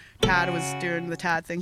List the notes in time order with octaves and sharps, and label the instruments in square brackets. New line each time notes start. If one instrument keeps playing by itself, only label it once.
[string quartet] C#3 F#4 [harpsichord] A4